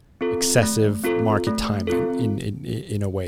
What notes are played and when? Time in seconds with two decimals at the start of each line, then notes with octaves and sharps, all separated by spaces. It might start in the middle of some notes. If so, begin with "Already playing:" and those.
0.21 C4 F4 A4
0.63 A3
1.04 C4 F4 A4
1.47 A3
1.87 C4 F4 A4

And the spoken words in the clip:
excessive market timing in, in in a way.